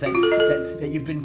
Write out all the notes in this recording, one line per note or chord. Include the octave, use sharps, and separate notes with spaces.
F#4
F4
A4
D#5
A4